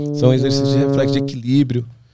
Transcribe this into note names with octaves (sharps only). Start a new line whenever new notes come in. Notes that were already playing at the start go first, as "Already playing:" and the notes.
Already playing: D3
C#3